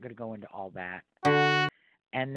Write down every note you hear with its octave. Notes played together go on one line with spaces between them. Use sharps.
D3 F#4